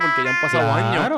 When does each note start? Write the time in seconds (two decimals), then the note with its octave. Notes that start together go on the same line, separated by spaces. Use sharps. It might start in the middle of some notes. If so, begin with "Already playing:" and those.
Already playing: E4
0.25 F4